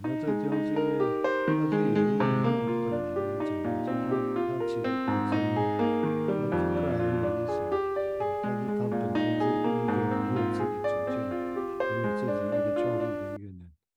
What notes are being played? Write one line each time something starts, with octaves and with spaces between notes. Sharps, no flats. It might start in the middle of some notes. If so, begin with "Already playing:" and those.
D#4
G#3
D#4
A#4
G4
C5
D#3
G#3
G#3
C3
A#3
F4
D4
G4
D#4
A#2
C4
G4
F4
A#4
C4
G#2
D#4
G#4
A#3
D#3
G3
F2
D4
F4
D4
G#4
G4
D5
G#4
G#3
G#3
A#2
D#4
G#4
A#3
G#2
C4
F4
G#4
D5
C4
F4
G4
C5
G#3
D4
D4
F4
D4